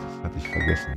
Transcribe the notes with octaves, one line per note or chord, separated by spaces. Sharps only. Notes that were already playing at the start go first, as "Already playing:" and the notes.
Already playing: C#3 F#3 A#3
C#7
B6
A#6
G#6